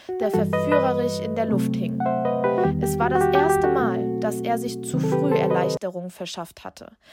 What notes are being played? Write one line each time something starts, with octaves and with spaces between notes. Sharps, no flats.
F#4
G4
G2 E3 G3 F#4 A4
B4 D#5
B4 D#5
C3 F#3 A3 C4
F#5
C5 E5
B4 D#5
G4 B4
F#4
E2 D#3 G3 B3 G4
G4
F#4
F#4
G4
G4
G4
F#4 A4
B2 F#3 A3 C4
C3 D#3 F#3 C4
A4
G4 B4
A4 C5
B4 D#5